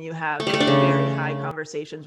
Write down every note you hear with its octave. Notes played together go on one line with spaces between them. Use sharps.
A3
G3
A3
D4
C#3